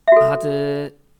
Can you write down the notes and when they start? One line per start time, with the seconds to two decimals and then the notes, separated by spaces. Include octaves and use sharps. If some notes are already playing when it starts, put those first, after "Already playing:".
0.08 E5
0.12 F#4
0.16 A4